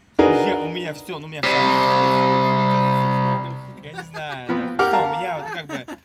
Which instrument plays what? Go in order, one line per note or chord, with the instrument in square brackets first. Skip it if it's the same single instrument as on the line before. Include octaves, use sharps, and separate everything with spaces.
[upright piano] D4 D#4 F#4 G#4 A#4 B4
[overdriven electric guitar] C3 G3
[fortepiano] F3 B3 C4
G4 A#4 F#5 D6 F6
F5 A5 A#5